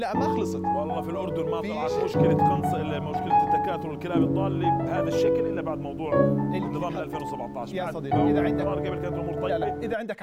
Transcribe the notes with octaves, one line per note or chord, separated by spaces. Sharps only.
F#2 E3 A3 A5
G#5
F#5
D5
B4
A4
B4
G#4
A4
G#1 F#2 D3 B4
G#5
F#5
E5
F#5
G#5
G#5
F#1 E2 C#3 E3
G#5
E5
D5
B4
C#2 C#3 G#3 D4 C#5
A5
B5
A5
E1 D2 D3 F#5
E5
D5
E5
E5
F#5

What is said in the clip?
لا ما خلصت. والله في الأردن ما طلعت. مشكلة قنص مشكلة التكاثر والكلاب الضالة بهذا الشكل إلا بعد موضوع النظام 2017 يا صديقي، إذا عندك- القرار قبل كانت الأمور طيبه لا لا، إذا عندك